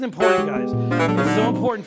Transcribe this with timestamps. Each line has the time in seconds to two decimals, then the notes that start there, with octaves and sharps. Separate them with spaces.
0.20 F#3 G4
0.38 G#3
0.56 B3
0.73 A#2
0.90 F3 D4
0.99 E3
1.08 D3 F#3
1.17 C#3
1.25 D3 D#4
1.43 C4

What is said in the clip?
important, guys. It's so important